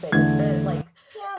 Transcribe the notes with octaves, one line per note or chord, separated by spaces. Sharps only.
E2 D3 A3 G#6